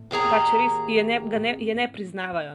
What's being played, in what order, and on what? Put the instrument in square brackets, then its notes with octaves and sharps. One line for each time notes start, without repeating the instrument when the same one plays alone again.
[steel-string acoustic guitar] D#2 A#3 G#4 A#5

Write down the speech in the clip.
pač res je ne, ne, je ne priznavajo.